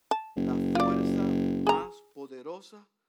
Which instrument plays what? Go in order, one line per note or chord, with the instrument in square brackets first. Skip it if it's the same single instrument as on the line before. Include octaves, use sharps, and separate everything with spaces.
[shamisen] A5
[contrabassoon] F#1
[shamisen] F4 D5
G#4 A#5